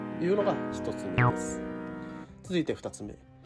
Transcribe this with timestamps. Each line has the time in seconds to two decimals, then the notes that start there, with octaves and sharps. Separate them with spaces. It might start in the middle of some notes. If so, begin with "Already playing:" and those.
Already playing: B2 G#3 D#4
0.40 B2 G#3 D#4
1.18 B2 F#3 B3 D#4 A#4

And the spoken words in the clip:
いうのが一つ目です。続いて二つ目。